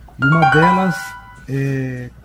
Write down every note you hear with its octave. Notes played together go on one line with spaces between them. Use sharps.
F6
C#6
G5
F#6
B5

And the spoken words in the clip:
E uma delas é